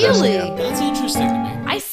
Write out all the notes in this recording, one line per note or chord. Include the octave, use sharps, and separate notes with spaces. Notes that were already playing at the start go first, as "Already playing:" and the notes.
G3 A#4 C#5 D5
A4 B4
A3 C4 D4
A#3 C#4 A#4 C#5 F5 G5
A#2 D3
C#4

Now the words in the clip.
Really? again. That's interesting to me. I,